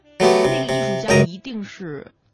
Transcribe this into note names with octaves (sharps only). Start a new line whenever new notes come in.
F#3 A3 B3 G4
C3
C3
C#2 F#2 G5 A#5 D#6